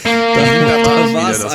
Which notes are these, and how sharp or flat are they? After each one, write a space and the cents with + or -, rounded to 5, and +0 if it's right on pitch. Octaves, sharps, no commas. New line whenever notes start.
A#3 -20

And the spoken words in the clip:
da, mhm, da war da es wieder, das